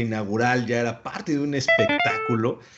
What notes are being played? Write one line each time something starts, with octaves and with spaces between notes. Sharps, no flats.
E5
E5
D4
F5
A4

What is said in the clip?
inaugural ya era parte de un espectáculo,